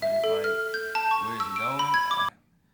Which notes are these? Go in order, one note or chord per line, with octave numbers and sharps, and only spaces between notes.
E5
A4
F6
G6
A5
C#6
E6
D7
B5
G#6
D6